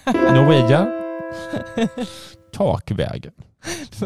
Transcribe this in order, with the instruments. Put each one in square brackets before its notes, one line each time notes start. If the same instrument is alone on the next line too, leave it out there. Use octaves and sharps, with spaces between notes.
[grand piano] E4 C5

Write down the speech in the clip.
Norwegian. Takvägen.